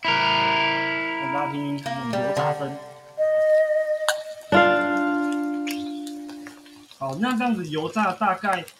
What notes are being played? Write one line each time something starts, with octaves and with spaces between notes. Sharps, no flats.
E4 A#4
A#3
G3
D3
D#5
D4 F4 F5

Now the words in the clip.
让大家听听看那种油炸声。好，那这样子油炸大概